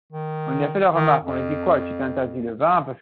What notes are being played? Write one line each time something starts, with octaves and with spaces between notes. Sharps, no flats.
D#3
D#3
F2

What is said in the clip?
on lui a fait la remarque, on lui dit quoi, tu t'interdis le vin parce